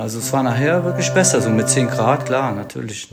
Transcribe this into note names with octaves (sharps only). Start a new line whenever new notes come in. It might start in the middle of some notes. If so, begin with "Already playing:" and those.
C3
D5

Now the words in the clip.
Also es war nachher wirklich besser, so mit 10 Grad, klar, natürlich.